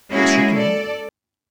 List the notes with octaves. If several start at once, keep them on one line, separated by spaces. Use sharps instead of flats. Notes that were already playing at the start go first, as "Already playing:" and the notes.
G#3 A#3 C#4 E4 F#4 G#4
A4 D5